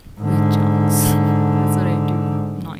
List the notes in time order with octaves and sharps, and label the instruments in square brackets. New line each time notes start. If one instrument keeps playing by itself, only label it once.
[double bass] G#2 D3